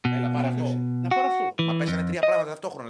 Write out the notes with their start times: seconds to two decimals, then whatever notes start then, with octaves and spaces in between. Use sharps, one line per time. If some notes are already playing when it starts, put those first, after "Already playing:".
0.05 B2
1.11 F#4
1.59 E3
1.88 F2
2.23 D#5